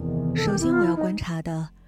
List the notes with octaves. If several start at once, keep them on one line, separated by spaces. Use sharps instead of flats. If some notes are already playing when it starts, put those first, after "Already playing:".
Already playing: E2 C3 D#3
A4
G4
E4
F4
E4
D#4